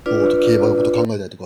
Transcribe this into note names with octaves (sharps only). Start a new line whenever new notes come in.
D4 F4 B4 D5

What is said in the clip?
ボート競馬のこと考えたりとか。